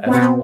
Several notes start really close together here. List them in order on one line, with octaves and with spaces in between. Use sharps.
B3 C4 B2